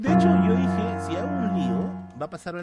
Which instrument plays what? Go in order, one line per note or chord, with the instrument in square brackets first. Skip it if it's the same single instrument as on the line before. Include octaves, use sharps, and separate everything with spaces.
[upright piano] F#2 E3 E4 F4